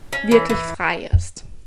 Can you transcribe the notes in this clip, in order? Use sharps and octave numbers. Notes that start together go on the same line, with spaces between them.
C#4
E3
E3